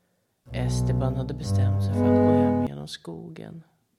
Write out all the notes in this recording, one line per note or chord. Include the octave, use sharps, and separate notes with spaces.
B1
G2
G#3 B3